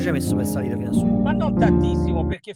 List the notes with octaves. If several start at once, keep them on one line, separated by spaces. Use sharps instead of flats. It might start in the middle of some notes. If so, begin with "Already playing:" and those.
Already playing: F2 D3 F3 C4 F4
G#2 D#3 G#3 D4
A#1 A#2 G3
D#2 D3 F3